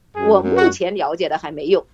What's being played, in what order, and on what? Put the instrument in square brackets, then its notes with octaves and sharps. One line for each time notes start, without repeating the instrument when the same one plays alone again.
[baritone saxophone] F#2 [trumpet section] G#4
[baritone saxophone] F#2
[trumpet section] F#4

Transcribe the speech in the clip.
我目前了解的还没有。